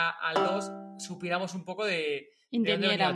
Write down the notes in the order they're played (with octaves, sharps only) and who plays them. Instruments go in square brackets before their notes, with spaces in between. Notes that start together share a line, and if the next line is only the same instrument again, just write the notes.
[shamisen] G3 E4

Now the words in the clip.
al 2 supiéramos un poco de, Entendiéramos.